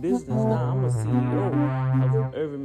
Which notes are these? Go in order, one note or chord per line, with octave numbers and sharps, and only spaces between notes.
B3
B2 A3
C3
B2
C3
B2
A2
B2 B3
D4
C3 D4
C4
A4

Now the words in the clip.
business now. I'm a CEO of Urban